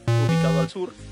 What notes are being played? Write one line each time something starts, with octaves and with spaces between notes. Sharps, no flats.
A#2
A#2
E3